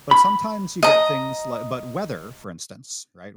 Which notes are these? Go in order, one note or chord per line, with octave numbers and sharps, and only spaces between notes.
B5
D#5 A#5